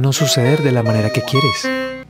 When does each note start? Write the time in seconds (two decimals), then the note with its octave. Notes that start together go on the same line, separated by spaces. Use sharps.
0.20 E5
0.45 A#4
0.86 D#5
1.35 C#6
1.64 C4